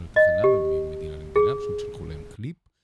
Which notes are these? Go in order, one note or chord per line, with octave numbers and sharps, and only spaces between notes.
D#5
G4
G#4